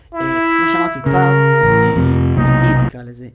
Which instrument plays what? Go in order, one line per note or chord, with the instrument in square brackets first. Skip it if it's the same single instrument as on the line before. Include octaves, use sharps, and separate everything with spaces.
[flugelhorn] E4
[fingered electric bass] C#3 [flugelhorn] A#4
[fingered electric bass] A1
F2 C3
[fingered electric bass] B1 C3 A#3 [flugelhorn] D#4